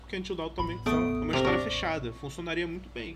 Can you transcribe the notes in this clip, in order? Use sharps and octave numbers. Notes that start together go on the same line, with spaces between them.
A1 E2 B5
A3 B3 D#6 D7
C3 A#4 F7
D4 A#4 C#6